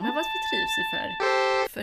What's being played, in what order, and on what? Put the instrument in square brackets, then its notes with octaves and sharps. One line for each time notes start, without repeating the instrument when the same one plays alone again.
[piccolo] A5
[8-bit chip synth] G4 A4 C5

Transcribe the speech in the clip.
Men vad vi trivs i för, för